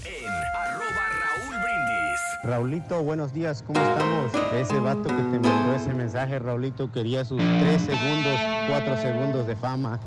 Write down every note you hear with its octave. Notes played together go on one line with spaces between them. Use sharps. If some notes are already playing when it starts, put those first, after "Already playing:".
F5
A4
F5
G#2 G#3 F#4 A#4 F5
A3 A#4 C5
D4 E4 D#5
G#3
B2
B3 E4 G#4 A4 C5
F3 D4
A3 A5